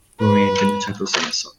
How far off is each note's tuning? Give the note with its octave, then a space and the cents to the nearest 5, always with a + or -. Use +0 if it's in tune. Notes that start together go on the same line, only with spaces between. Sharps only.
B4 -25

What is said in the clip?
argomento in un certo senso.